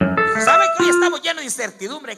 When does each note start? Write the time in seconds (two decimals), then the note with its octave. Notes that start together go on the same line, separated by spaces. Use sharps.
0.01 F#2
0.17 A4
0.35 A3
0.47 E5
0.80 F4